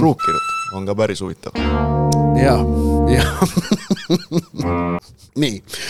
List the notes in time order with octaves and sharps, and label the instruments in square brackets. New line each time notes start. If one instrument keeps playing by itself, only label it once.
[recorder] E6
[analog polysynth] D2 A#3
[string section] F2